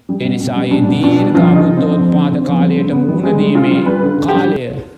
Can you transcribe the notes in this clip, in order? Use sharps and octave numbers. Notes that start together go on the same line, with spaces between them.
G3
B2
B2
G3
G3 D4
B2
B2 D4
G3
F3 F4
D3
D#4
D3
F3 C4
F3 C4
D3
D3 C4
F3
B3
G3 C4
D3
D3 B3
G3
G3 G#3
D3
D3 F4
G3
G3 B4
D3
D3
G4
G3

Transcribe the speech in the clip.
එනිසා ඒ දීර්ඝ අබුද්ධෝත්පාද කාලයට මුහුණදීමේ කාලය